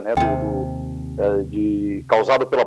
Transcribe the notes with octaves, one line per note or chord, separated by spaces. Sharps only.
D#2 C3 F4 G5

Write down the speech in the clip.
né? Do, do é, de, causada pela